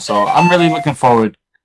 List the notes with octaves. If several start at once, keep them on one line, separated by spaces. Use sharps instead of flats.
D5
D#5
G5
A5
F5